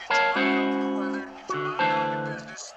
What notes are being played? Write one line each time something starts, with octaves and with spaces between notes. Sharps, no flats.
A#4 C#5 F5 A5
G#3 C#4 E4 F#4 C5 F#5
D3 F#4
D2 D3 E3 C5 A5